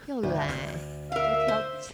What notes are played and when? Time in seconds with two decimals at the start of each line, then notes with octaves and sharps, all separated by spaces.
0.23 D2
1.12 A#4 E5 F5
1.48 C5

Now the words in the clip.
又来。都挑